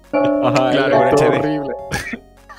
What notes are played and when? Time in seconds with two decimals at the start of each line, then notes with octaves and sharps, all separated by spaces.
0.14 D4 C5 C#5 E5 G#5
0.92 G4 C#5 E5 F5 G#5 A5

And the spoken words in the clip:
Ajá, claro, el, todo horrible.